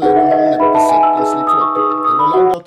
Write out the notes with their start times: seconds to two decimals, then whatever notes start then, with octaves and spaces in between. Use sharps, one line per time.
0.02 D#4 G#4 B4 F#5
0.17 E5
0.31 D#5
0.46 E5
0.60 D#4 G#4 B4 B5
0.75 A5
0.89 G#5
1.03 E6
1.17 D#4 G#4 B4 E6
1.32 E6
1.47 D#6
1.61 C#6
1.75 D#4 G#4 B4 D#6
1.90 E6
2.04 D#6
2.19 B5
2.33 F#4 C#5 F#5